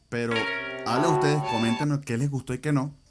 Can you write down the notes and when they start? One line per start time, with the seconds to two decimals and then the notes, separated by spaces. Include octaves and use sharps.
0.31 C3 C#4 A#4
0.96 A2 F#4
1.42 G3 C#5 A5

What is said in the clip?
Pero hablen ustedes, coméntenme qué les gustó y qué no.